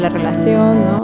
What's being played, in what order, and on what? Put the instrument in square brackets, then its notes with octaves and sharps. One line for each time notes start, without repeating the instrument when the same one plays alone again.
[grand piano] A2 D4
E3
E3
A2
A2 C#4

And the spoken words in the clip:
la relación, ¿no?